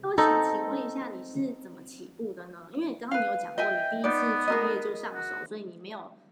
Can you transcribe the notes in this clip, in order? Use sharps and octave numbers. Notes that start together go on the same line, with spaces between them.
C4 D#4 A4
B4 F5
D#5 E5 G5 G#5
B3 D#4 D5
G#4 A#4 D#5
F#4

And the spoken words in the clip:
那我想请问一下，你是怎么起步的呢？因为刚刚你有讲过，你第一次创业就上手，所以你没有